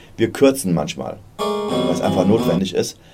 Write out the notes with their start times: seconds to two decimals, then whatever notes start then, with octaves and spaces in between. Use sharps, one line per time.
1.39 G#3 A3 A#4 D5
1.69 F2 B2 D#3 F#3 G3
2.03 C3 E3
2.38 D#2 B2 B3